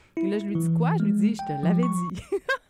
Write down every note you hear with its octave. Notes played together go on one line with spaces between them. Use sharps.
E4
E3
G#3
G5
F3
C#6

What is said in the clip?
Et là, je lui dis quoi? Je lui dis, je te l'avais dit.